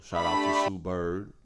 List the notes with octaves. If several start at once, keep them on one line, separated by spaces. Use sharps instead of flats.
A3 D4 G4 B5